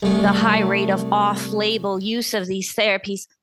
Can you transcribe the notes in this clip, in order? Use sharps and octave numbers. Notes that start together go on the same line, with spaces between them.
C2 A3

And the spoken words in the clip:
the high rate of off label use of these therapies,